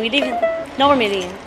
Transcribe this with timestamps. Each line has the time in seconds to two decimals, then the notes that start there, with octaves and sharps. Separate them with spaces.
0.22 D#5
0.32 F5
0.42 E5